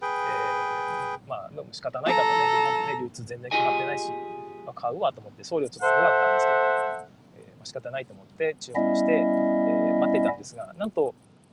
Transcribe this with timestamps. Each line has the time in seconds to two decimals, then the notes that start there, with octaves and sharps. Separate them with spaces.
0.02 G#4 B4 G5
2.06 A4 A#5
3.51 F4 G4 G#4 D#5 G#5
5.82 A4 C5 E5 F#5
8.75 G3 B3 C#4 E4 D#5 E5